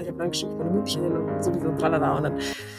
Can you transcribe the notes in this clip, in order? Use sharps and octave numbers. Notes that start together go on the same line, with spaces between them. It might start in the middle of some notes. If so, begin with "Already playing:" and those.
Already playing: D#2
C4
D#3
G#3
G2
C4
D#3
G#3
G2
C#2
C#3
G#3
C#2
C#2
C#3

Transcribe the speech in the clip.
Ich habe lange geschrieben, ich wohne in München und sowieso und tralala. Und dann,